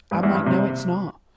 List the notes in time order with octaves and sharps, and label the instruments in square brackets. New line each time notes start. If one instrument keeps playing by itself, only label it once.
[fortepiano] G2
E2
G2
C3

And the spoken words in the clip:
I'm like, No, it's not.